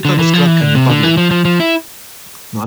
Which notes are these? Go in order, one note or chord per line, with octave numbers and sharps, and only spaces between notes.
D3
E3
F3
E3
D3
C3
D3
E3
F3
F3
F3
E4